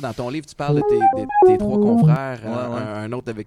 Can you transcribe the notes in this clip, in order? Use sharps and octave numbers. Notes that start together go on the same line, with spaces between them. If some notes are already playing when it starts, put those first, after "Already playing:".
D3
G#4
G5
C4
G#5
F#4
G#3
G#3
A#3
D#3